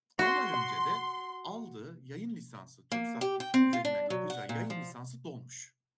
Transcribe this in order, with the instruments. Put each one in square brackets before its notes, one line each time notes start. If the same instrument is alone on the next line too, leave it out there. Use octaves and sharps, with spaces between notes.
[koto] F#4 [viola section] C6
[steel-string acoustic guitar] A#3
G4
G5
C4
F4
D4
F#3
F#5
A#2
F3